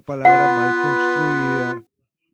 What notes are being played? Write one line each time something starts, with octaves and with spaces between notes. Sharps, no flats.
B3 F4 B4 F#5